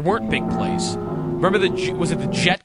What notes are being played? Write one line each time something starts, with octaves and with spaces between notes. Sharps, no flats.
A2
A#1
A#1
G#2
G#3
G#1
A#2
B1
B1
D#2
G3
F1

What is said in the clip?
weren't big plays. Remember the was it the Jet